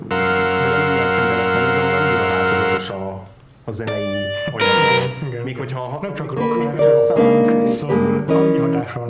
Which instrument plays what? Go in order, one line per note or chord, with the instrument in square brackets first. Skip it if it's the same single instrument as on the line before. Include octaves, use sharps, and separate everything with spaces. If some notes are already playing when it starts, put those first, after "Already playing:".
[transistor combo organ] F#2 A#4 F5 F#5 C6 E6
[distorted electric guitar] D5
[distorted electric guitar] F#2 B4 [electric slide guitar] A#4
[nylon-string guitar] A#3 B4
A#4 D5
G#3 A#3 D4 D#4 B4 F5
G2 C3 G#3 A#3 G4 B4
E3 C#4 A#4 D#5